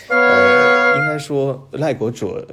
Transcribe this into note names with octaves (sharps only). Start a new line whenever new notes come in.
B3 B4 C#5 F5